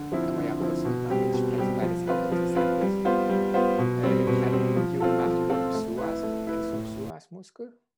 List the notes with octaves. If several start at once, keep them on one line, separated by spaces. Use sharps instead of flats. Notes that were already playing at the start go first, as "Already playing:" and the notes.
Already playing: D3
F3 C4 E4
D3
F3 C4 E4
B2
G3 C4 G4
B2
G3 C4 G4
F3
C4 F4 B4
F3
C4 F4 B4
G3
B3 F4 C5
G3
B3 F4 C5
B2
G3 C4
B2
G3 C4
F3
C4 F4 A4
F3
C4 F4 A4
A3
E4 B4
A3
E4 B4
A2